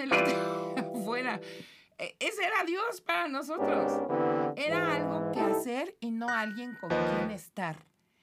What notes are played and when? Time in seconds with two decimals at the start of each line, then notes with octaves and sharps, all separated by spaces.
0.11 E3 G3 F4 B4 D5
3.58 G#2 B3 C#4 D4 G4 A#4
4.09 D3 E3 B3 C4 E4 G4
4.68 G#2 E3
5.35 C2 D#4 E4 G4 A4
6.28 F#6 A#6
6.90 D#2 F3 B4 D#5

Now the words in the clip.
elote afuera. E, ese era Dios para nosotros. Era algo que hacer y no alguien con quien estar.